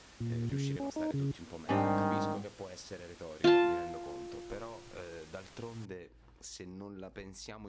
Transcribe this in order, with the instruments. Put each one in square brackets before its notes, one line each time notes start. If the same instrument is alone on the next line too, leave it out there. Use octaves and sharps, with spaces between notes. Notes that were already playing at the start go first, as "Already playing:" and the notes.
[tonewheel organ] A#2
C#3
C#4
D#4
C#3
[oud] G#2 G3 C4 [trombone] D#3 [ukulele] D4 G#5
[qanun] F4 A5